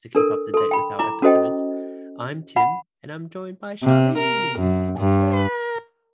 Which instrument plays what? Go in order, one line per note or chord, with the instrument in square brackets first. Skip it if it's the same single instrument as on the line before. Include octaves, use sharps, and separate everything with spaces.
[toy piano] D4 A4 A#4
A4 C6
G5 B5
E4 A#5 D6
C#4 F#4 A4 C5 D#5 G5
F#5 B5
[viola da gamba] C3
A#4
F#2
G2